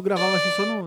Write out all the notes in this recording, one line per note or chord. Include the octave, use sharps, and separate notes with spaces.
D5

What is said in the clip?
gravava assim só no,